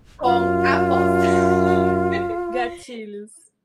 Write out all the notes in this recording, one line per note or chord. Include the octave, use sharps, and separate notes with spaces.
F#2 F4